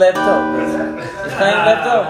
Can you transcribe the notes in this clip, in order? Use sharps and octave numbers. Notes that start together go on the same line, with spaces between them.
D#2 B4 D5 G5